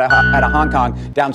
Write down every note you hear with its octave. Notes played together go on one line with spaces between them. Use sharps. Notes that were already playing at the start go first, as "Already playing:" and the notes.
B1 F#6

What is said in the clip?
a, at a Hong Kong, down